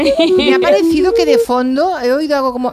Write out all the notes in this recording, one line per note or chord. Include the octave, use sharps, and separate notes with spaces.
C#5
E5
F#4
F#4
D5
E4
F#4
A#4
A#4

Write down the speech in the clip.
me ha parecido que de fondo he oído algo como...